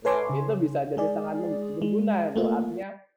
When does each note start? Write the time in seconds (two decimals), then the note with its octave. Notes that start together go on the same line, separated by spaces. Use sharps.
0.05 A4 B4 C#5 G#5 C6 D6
0.29 C#3
0.97 G#3 G#4 D5
1.82 G#3
2.36 A3 A#3 F4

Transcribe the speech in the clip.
ya, itu bisa jadi sangat berguna itu artinya